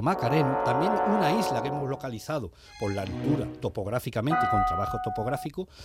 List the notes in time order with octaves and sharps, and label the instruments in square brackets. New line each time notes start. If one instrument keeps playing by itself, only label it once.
[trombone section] G#2 B2 D3 F3 F#3
[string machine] G#5 C7
D#2 B2 D#3
[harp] F#5 D#6 F#6 B6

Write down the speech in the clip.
Macareno, también una isla que hemos localizado por la altura topográficamente, con trabajo topográfico,